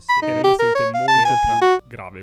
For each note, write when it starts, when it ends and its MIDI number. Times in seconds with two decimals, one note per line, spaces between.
0.09 0.19 83
0.22 0.42 63
0.44 0.54 67
0.59 0.74 70
0.75 0.88 73
0.94 1.05 77
1.08 1.21 81
1.25 1.57 80
1.61 1.74 66